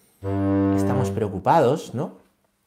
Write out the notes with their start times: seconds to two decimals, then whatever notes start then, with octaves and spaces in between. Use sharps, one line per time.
0.24 G2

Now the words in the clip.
estamos preocupados, ¿no?